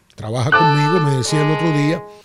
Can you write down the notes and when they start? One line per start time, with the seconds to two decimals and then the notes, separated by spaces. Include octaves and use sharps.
0.52 A4 A5 D6 F#6
1.27 G#3